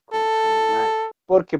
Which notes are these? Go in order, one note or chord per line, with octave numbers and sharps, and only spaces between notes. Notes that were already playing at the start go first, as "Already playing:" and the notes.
A4